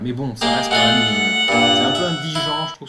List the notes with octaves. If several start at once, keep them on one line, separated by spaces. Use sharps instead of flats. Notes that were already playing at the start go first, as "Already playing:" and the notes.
G#3 A#3 G4
G#3 A3 F4 F#5
G2 A#2
E5
E4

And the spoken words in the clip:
Mais bon, ça reste quand même, euh, c'est un peu indigent, je trouve.